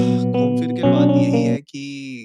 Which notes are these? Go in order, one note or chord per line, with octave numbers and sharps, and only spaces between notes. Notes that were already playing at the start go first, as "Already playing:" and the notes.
Already playing: A#2 F#3 B3
B3
B2 F#3 C#4
D4
C#4
A#3